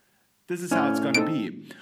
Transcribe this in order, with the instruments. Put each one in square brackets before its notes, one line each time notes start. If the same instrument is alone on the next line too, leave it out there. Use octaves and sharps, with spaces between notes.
[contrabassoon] A2 [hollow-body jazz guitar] C#4 [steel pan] D4 E4 C5
[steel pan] C4 D#4 A4 [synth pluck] D7